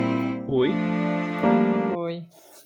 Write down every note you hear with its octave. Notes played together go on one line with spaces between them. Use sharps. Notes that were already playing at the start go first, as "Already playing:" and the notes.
Already playing: A#2 G3 C4 E4
F3 A3 D4
G3 A#3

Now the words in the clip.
Oi? Oi.